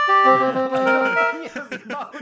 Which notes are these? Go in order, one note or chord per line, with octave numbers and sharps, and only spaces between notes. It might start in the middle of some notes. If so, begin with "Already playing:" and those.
Already playing: D5
G4
C4
C4
C4
C4
A#4
A#4
E5